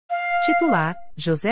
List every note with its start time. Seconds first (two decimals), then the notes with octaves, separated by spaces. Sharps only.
0.10 F5